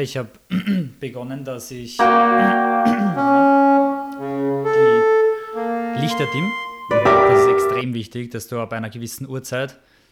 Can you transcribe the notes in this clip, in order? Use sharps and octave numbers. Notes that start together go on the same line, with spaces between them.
A#3 F#4 D5 G5
C#4
C#3
A4
A#3
C6
B4 D5
G4 A#4 E5 D6